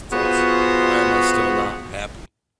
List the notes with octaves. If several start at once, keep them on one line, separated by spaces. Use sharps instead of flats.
B3 F4 F#4 G#4 C5